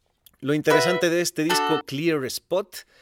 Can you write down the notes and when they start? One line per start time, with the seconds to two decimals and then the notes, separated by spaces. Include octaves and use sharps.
0.70 F#4 B4 E5
1.50 D4 F#4 A4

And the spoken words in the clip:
lo interesante de este disco Clear Spot